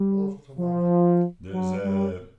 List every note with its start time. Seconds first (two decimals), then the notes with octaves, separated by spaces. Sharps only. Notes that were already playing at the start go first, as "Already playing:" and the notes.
Already playing: G3
0.58 F3
1.53 F#3
1.84 G3